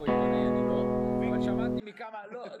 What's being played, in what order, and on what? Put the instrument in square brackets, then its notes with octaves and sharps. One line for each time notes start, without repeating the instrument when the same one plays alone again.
[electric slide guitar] B2 G#3 B3